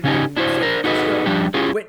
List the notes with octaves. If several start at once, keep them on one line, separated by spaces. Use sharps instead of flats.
C#3 C#4 D#4 G4
D4 E4 F#4 A4 C5
D4 A#4 C5
D#4 F#4 G#4 A4 B4 D#5
F3 G3 D4 G4
C#4 E4 F4 G4 G#4